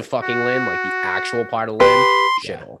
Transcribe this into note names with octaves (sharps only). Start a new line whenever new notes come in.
F#4
G4 B4 B5 C6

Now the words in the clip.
of fucking Lynn, like the actual part of Lynn, shithole.